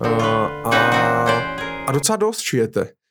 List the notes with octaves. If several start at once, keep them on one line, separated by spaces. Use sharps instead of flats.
D3 C4
F4 B4
C#3 C4 D#4 F#4 G#4 B4
E3 C4 F#4
C#4 C5 D5
G#4 A#4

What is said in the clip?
a, a docela dost šijete